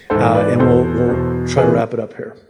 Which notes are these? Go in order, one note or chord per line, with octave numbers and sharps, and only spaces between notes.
G#2 E3 A4 C5
B4 D5
E2 B2 A4 C5
E2 B2
C3 E3 G#4 B4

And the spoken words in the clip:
uh, and we'll we'll try to wrap it up here.